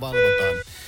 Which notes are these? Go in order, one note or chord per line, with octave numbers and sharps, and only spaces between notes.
B4